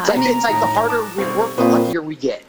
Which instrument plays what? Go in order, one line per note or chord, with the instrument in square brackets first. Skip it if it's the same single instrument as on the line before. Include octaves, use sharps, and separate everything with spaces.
[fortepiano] C3 [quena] A#5
[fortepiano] A2 D#3
A5 D6 F#6
[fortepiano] B1 G3 C4 [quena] C#6
[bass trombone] A#2 [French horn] C4 [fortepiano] B4 C5 D#6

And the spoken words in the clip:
It's like, I mean, it's like the harder we work, the luckier we get.